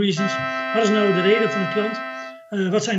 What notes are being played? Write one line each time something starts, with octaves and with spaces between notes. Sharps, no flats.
C4 E5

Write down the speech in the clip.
Reasons. Wat is nou de reden van een klant? Uh, wat zijn